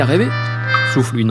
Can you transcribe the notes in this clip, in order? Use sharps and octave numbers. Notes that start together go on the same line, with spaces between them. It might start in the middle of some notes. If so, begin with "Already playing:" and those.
Already playing: G3 B3 D#4
D5
C5